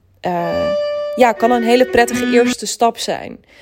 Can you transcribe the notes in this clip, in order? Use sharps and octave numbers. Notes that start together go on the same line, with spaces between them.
D5
F#4
B3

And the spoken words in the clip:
Uh, ja, kan een hele prettige eerste stap zijn.